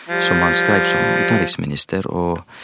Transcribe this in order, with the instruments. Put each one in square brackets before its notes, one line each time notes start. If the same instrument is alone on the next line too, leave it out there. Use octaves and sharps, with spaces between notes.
[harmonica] F3 G3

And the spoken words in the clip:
som han skrev som utenriksminister, og